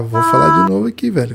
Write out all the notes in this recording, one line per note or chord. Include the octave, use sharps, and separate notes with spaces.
E4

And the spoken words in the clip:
Vou falar de novo aqui, velho.